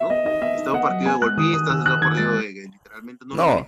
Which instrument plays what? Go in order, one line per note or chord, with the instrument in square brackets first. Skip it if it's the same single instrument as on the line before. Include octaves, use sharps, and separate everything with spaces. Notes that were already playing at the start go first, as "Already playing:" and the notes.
Already playing: [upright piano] E5
[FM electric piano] B3 [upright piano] D#5
[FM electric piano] D#4 [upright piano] D#5
[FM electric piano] B3 [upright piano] E5
[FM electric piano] D#4
[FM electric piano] B3 [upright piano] F#5
[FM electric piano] F#3
[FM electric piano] B3 [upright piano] G#5
[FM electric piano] G#3 [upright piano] F#6
[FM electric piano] D#3 [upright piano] D#6
[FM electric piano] D#3 [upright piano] D#6
[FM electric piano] D#3 [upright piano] E6
[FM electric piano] D#3 [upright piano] F#6
[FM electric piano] D#3 [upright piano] G#6
[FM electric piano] G#3 [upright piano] A6